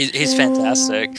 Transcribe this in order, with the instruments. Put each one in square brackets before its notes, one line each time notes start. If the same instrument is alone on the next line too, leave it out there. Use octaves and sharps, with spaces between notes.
[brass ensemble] C4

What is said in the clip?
He's, he's fantastic.